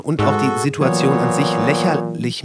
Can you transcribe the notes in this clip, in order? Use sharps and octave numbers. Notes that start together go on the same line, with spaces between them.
G#2 G#3 F#4 G#4 A4
A#2 E3 F#3 B3 C#5